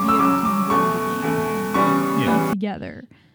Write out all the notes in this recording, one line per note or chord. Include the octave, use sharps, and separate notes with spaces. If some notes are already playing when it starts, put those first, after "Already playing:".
Already playing: C#3 F#3 C#4 C#6 D6
E6
C#3 F#3 C#4 D6
D6
E2 B2 A3 C#6
E2 B2 A3
C#3 E3 G3 B3 C#6
C#3 E3 G3 B3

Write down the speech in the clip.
be able to enjoy the game and Yeah. be together.